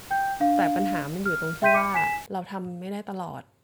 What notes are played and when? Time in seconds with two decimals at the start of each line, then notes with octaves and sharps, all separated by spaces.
0.11 G5 G6
0.40 D4 F5
1.26 F6
1.62 E5 G5 C6 G6 B6 D#7
1.74 D6 C#7
1.94 G#5 B6 E7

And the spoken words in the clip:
แต่ปัญหามันอยู่ตรงที่ว่าเราทำไม่ได้ตลอด